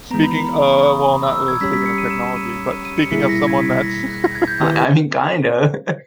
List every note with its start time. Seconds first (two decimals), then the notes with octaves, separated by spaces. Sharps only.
0.11 E3 G#3 B3 A#5
0.24 B5
0.36 A#5
0.49 A#5
0.61 B5
0.74 C#6
0.86 D#6
1.23 E6
1.36 E6
1.48 G#6
1.61 G3 C#4 G4 C#5 B6
1.73 B6
1.86 C#7
1.98 D#7
2.10 E7
2.23 D#7
2.36 D#7
2.73 D#7
2.85 D#7
2.98 C#7
3.11 B2 G3 A#3 E4 G#4 B6
3.23 B6
3.29 A#6
3.48 G#6
3.60 B6
3.73 B6
3.84 A#6
3.95 B6
4.22 A#6
4.35 G#6
4.48 G6
4.60 D#3 A#3 E4 G4 B4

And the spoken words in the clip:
Speaking, uh, well, not really speaking of technology, but speaking of someone that's, I I mean, kinda.